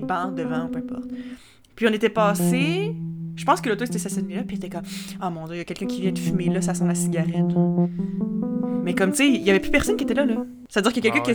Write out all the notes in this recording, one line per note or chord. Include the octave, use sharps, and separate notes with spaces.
C4
C4
B3
F3
F3
E3
F3
G3
B3
F3
E3
F3
F3
E3
F3
F3
F3
G3
A3
B3
B3
C4
D4
E4
D4
B3
C4
A3
B3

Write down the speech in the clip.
bancs devant, peu importe. Puis on était passé. Je pense que l'auto était stationnée là, puis était comme Oh mon dieu, il y a quelqu'un qui vient de fumer là, ça sent la cigarette. Mais comme tu sais, il y avait plus personne qui était là, là. C'est-à-dire qu'il y a quelqu'un Ah ouais.